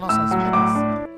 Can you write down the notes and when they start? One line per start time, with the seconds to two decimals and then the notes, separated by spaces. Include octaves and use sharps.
0.09 A2 E6
0.31 F#3
0.53 A2 D6
0.75 D4